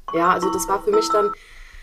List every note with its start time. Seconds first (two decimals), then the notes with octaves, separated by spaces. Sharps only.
0.08 C#6
0.16 B4
0.24 E6
0.42 E4 C#6
0.68 B4
0.93 E4 E6
1.10 E6